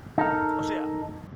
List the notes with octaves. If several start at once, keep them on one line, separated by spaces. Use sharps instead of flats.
D#4 A4 A#4